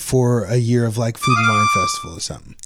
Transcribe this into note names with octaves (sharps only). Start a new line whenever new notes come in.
D6
D#6
F5
D6